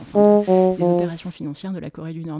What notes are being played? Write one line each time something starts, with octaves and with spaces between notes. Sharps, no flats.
G#3
F#3
F3